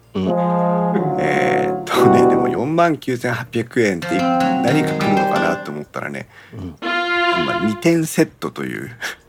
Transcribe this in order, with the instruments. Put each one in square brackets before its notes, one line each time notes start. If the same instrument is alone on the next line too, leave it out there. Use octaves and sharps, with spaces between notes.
[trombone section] F3 G#3
A1 D2 F#3 F4
D2 B2 G3 E4 F#4
[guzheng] F3
C4
F#3
D#3
G#3
G3
C5
D4
[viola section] F4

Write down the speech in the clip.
うん。うん。えーっとねでも4万9800円って何が来るのかなと思ったらね、うん。まあ、2点セットという